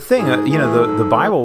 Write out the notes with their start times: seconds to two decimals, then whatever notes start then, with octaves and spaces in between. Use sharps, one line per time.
0.18 G#2 G#4
0.49 E3 A3 G#4
0.80 G#2 A4
1.12 E3 A3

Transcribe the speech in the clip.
thing. Uh, you know, the the Bible